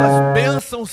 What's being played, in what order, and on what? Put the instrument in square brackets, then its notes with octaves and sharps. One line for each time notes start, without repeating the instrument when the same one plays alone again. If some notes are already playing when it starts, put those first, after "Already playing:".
Already playing: [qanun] C#3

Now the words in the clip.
as bênçãos